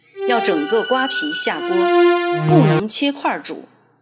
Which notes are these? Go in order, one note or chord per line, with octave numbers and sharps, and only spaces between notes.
G4
F#6
F4
D#3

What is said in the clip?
要整个瓜皮下锅，不能切块煮。